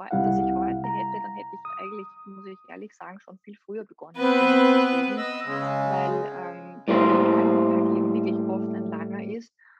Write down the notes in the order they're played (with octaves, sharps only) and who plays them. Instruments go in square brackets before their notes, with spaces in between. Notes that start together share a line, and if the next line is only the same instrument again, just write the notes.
[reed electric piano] C2 C3 G3 E4 F5 F#5
A#5
D#6
[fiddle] B3 B4 [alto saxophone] C4
[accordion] D#5 E6
C#3 G#3
[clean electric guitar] A2 G3 A#3 C5